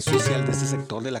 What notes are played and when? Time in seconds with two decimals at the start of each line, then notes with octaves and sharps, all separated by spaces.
0.07 D#3
0.13 G4
0.19 D4
0.25 C#3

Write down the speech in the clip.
social de este sector de la